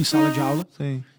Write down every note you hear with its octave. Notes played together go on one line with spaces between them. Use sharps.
D#4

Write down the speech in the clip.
em sala de aula Sim.